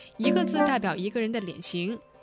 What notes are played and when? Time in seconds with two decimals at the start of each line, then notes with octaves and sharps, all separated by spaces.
0.23 G3 A#3 F4 D5
0.55 D4 G4